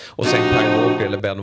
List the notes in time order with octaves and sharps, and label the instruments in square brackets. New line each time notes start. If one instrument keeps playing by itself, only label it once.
[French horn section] A2 C3 F3 [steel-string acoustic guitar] D4 [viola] D#4 [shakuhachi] F#4